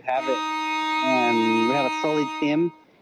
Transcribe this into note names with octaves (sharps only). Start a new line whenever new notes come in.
D#4 D#6